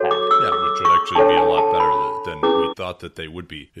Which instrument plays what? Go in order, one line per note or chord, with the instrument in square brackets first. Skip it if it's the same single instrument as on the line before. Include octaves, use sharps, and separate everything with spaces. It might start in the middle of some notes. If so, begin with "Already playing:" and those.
Already playing: [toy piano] F#4 A4 C#5
D6
E6
D6
C#6
D4 A4 C#5 A5
G#5
A5
B5
C#4 E4 G#4 B4 D6